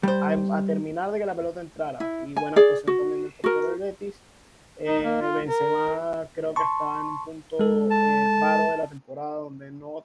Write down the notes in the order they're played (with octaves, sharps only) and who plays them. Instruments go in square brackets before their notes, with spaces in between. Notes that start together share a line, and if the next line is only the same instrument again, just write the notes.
[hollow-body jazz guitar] G3 C5
[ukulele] E4
G#5
G#4 D5
F#4
F#4 A#4
[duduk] D#4
A#3
F4
A#4
[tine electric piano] A5 C6 C#6
G#3 A4
[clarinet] A5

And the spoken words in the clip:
a, terminar de que la pelota entrara. Y buena actuación también del portero del Betis. Eh, Benzema creo que está en un punto eh, raro de la temporada donde no